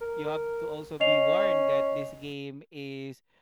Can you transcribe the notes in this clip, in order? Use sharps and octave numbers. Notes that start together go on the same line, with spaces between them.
A#4
C#4 D#5 C7 F7